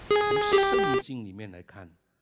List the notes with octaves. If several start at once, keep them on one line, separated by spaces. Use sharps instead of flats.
G#4
G4